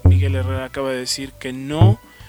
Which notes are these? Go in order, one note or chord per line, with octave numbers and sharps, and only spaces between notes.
F#2
A2